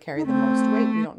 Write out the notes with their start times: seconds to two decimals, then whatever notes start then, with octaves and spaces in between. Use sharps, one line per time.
0.16 D#4
0.26 A3 C4